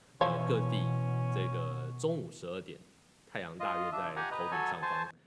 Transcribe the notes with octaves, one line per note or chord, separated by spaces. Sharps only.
B2 E3 F3 C#4 C#5
F4 D#5
D4 E5
G4 F#5 G#5 A#5
B4 D#5 A#5
F#3 A4 C#5 G#5
C5 G#5 A5